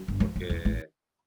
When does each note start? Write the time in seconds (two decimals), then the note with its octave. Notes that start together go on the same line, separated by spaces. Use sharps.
0.08 G1
0.20 F3
0.36 F#2
0.50 E2
0.65 A1